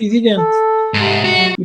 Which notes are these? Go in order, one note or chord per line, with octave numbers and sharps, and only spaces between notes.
A4
G#2 C3
F#4
F#3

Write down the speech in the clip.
evidente. E,